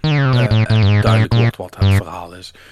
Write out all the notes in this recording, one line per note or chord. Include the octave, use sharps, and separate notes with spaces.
D#3
D3
C#3
C3
B2
A2
A2
G2
G#2
A2
A#2
G2